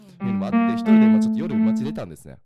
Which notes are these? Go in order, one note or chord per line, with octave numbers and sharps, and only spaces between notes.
G3
A#3
A3
A3